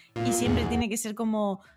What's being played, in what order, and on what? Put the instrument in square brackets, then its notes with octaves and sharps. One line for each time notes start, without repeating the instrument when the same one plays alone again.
[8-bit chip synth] A#2 [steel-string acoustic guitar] F4
[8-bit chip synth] E2 G#2 [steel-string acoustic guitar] G#4 F#5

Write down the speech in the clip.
Y siempre tiene que ser como